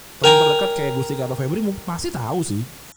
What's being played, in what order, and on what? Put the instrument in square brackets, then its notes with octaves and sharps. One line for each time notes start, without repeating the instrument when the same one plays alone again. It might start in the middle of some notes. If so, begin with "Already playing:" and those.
[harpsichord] A#4 G5 G#5 A#5